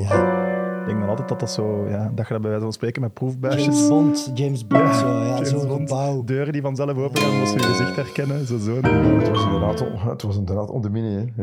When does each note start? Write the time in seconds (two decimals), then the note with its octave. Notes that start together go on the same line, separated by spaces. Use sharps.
0.11 F#3 F4 B4 C5 D5
3.48 D4
4.71 C#4 E5
7.16 G#2 F4 C6
7.59 F#2 C5 F#5
8.84 D#2 G#2 G3 A#4 G6 D7
9.02 D#3 A3 C4 C#4 D#4 E4
9.20 F4 A4 B4 E5
9.35 G2 C#6 G7
9.47 E2
9.69 A3